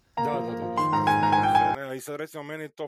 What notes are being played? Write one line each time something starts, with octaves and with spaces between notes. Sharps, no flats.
A#3 A#5
F3
A#3
F3
D#3 C6
G#2 A#5
G#2 G#5
G#2 A#5
G#5
A#1
G5
G#5